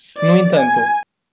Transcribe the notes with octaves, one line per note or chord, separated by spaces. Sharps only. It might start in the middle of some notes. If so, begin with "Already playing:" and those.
D5
G#5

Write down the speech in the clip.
No entanto,